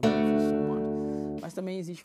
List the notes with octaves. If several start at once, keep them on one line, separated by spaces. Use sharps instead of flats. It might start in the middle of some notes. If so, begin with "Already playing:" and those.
D2 A3 D4 F#4